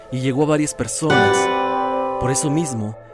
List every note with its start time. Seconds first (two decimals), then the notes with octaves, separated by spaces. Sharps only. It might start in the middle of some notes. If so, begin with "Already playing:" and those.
1.10 C4 G4 B4 D5 F#5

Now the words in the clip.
y llegó a varias personas. Por eso mismo,